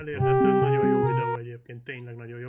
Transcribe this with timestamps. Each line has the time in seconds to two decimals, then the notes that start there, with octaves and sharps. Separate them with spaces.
0.20 C3 G4
0.40 G3 C4
0.61 C3 G#4
0.83 G3 C4
1.03 C3 A#4